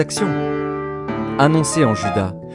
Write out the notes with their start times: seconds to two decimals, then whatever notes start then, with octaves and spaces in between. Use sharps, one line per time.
0.17 D3 G4
1.08 A2
1.28 F4
1.72 D#5
2.03 F#3 F5 G#5